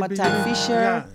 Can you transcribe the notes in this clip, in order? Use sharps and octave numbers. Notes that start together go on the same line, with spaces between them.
G#2 D#3 F3 G3 F5 G#5 F#6